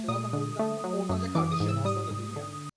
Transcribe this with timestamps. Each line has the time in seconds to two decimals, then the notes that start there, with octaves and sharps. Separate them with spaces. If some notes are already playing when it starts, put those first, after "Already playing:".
Already playing: A3
0.08 A#2 D#6
0.33 D3
0.59 A3
0.84 F#3
1.09 F#2
1.35 E3 D6
1.52 D#6
1.60 G#2
1.69 E6
1.85 G3 D#6
2.11 G#2
2.36 D3